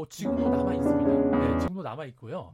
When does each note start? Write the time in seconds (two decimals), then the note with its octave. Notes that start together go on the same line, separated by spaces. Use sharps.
0.25 E2 C#4
0.37 C#4
0.46 B3
0.53 C#3
0.79 C#3
0.86 D4
1.05 G#3 C#4
1.33 E2